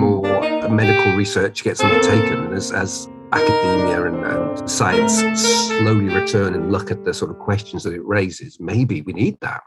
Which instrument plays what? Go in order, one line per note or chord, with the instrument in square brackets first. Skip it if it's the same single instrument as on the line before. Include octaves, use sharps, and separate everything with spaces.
[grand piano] A#3 [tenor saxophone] D4
[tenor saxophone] D#4
D#4
G4
[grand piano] C4 [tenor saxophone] A4
[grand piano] A#3
C4
[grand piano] D#4 [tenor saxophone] A#4
[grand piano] D#4
D4
C4
D4
C4
[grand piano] A3 [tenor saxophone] A#4
[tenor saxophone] A4
A#4
A4
G4
[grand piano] G3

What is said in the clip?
more medical research gets undertaken and as as academia and, and science slowly return and look at the sort of questions that it raises, maybe we need that.